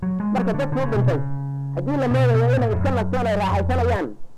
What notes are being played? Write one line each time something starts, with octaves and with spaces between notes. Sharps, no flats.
F#3
G#3
F#3
D3
D3
C#3
B2
C#3
B2
B2
A2
F2
F#2
F2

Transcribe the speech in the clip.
Marka dadkii dhintay haddii la moodayo inay iska nasteen ay raaxaysanayaan